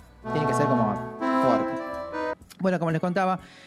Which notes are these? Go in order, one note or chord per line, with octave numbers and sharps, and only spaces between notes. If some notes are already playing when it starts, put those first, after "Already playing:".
B2 A3
C4 E4
D5
D#4 B4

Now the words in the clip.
Tiene que ser como fuerte. Bueno, como les contaba,